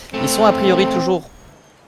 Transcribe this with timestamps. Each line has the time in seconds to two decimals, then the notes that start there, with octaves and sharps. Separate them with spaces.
0.14 B2 A3 C4